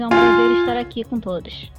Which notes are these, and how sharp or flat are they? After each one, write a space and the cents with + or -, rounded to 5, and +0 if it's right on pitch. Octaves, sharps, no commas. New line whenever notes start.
F4 +0 G#5 +0